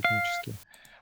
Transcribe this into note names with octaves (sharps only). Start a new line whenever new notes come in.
F5